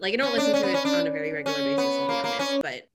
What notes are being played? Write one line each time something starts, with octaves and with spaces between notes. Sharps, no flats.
C#4
D4
C#4
B3
C#4
D4
C#4
B3
A#3
A#3
C#4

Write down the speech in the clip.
Like I don't listen to it on a very regular basis, I'll be honest, but